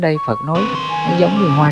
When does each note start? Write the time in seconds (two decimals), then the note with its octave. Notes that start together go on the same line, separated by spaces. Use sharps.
0.15 C#6
0.55 C4 B4 C#6
0.73 D#3 C6
0.90 G#5
1.08 B1 C#4 C5
1.36 D6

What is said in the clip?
đây phật nói, nó giống như hoa